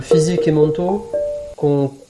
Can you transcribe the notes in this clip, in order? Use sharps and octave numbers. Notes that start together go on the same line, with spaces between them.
A#4
A#4
A#4
A5
D5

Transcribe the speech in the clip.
physiques et mentaux qu'on